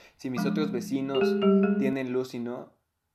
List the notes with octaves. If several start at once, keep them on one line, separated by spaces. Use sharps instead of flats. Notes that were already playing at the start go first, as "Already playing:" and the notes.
F3 G#3 D4
G4
G#3 G#4
G3 G4
G#3 G#4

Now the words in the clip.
si mis otros vecinos tienen luz y no.